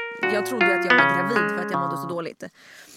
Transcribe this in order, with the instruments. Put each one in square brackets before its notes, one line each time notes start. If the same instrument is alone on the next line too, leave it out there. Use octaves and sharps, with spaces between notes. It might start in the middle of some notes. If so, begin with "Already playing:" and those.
Already playing: [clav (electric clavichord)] A#4
A#2 F#4
F#3 F4
B3
C#3 C#4
G#3
C#3